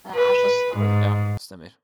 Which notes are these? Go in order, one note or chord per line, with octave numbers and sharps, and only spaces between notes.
B4
G#2